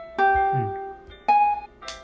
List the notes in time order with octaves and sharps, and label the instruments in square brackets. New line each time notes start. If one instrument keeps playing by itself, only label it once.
[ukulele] G4
G#5